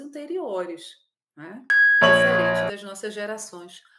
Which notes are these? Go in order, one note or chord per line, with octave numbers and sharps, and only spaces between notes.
G#6
A#1 C#5 F#7